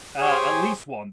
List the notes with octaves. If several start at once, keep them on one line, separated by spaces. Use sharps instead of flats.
G4 G#4 C5 C#5 G#5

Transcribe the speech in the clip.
Uh, at least one.